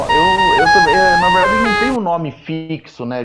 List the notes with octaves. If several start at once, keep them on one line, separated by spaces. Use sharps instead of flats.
A#5
A#5
F#5
G#5
A#5
G#5
A#5
C5
G#4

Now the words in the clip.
Eu, eu também. É, na verdade, ele não tem um nome fixo, né?